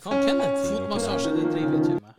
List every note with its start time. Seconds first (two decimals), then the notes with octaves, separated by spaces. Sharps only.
0.11 C#4
0.40 C#4
0.97 A#3
1.10 C#4
1.25 D#3
1.34 F3
1.44 A#3
1.54 D#3
1.63 C#3
1.73 D#3
1.82 F3